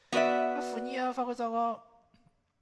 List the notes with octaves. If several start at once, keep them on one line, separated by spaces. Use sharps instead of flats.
B3 F#4 B4 D5 E5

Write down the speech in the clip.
那福尼耶发挥糟糕，